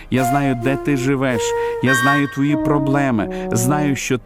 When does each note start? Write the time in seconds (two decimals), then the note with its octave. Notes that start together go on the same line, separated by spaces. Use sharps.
0.18 F5
0.61 F4
1.31 A#4
1.87 C#6 G6 A#6
2.50 D#4
3.19 F#3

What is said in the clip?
я знаю, де ти живеш, я знаю твої проблеми, знаю, що